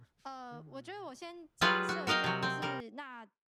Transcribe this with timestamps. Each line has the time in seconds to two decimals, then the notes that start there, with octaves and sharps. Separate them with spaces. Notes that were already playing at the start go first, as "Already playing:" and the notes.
1.61 F#3 G3 F4 G#4 B4
1.89 F#4
2.07 F#4 A#4 D#5 F5 G5
2.24 C3 F#3
2.43 C4
2.62 G3 A#4